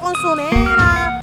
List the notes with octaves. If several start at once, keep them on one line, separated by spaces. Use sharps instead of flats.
D#6
A#3
F6
F#5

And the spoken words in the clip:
con su nena,